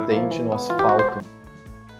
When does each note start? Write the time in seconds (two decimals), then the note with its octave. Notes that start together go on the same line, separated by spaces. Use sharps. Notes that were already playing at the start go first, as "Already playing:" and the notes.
Already playing: E4
0.12 F3 A#3
0.31 E3
0.50 G#3 B3
0.69 E3 F4
0.79 G4
0.89 G#3 B3 F#4
0.99 C5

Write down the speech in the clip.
os dentes no asfalto.